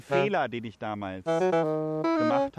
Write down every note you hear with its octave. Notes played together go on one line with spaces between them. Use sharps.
C#3
E3
F#3
E3
D#3
E4
D#4
C#4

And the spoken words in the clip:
Fehler, den ich damals gemacht